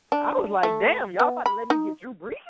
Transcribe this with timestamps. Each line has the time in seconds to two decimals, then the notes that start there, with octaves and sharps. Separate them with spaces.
0.12 D4
0.63 A3
1.19 B3
1.46 B5
1.70 D#4